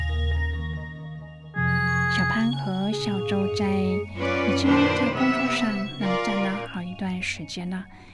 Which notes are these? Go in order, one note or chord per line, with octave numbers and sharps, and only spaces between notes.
F2 C3 F3 G#4
G#4
C#4 F4 B4 D5
A#2 D#3 D4 B4 C5
C3 B3 E5
F4 A#4 D5